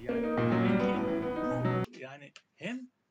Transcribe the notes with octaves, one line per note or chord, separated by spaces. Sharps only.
A#3
D#4
A#2
F#3
G3
B3
A2
E3
B3
D#4
B2
F#3